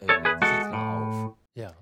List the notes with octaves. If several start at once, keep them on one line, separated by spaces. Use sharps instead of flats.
E2 A4 C#5
G#4 B4
G#3 F#4 A4
A2